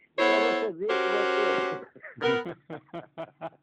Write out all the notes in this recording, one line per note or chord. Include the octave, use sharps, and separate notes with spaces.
B3 E4 A4 C5 C#5
C#4 F#4 G4 A#4 C5 C#5
B3 A#4